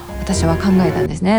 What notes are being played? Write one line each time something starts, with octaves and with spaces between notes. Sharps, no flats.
G#3
E4 G4 A#4
F4 F#4 C#5
C#3 F#4 A5
A2 D3 F#4 A4 D5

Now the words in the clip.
私は考えたんですね。